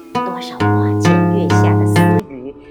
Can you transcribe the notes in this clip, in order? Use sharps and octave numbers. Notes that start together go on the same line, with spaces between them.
B3
G#2
F3
G#2
F3